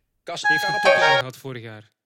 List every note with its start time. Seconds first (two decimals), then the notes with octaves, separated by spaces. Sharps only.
0.45 G#5
0.85 C#5 D#5 G5
1.02 A#4